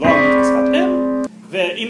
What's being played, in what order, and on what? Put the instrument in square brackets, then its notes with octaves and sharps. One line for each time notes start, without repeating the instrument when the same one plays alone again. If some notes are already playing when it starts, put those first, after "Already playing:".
[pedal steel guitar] C4 G#4 D5 B5 C#6